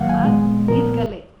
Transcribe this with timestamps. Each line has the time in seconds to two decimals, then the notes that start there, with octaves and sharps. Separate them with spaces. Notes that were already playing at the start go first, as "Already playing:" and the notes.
Already playing: G#2 D#3 F#3 A#3 F5 F#5
0.09 G#5
0.24 A#2 G#3 B3
0.68 A#2 F3 B3 A#4